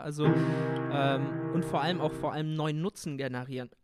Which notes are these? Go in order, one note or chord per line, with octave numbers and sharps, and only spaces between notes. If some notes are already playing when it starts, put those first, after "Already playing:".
C3 D#3 E3